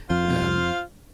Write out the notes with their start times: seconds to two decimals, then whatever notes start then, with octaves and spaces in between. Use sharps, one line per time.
0.10 F2 F3 F4 C5 F5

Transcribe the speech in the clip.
um,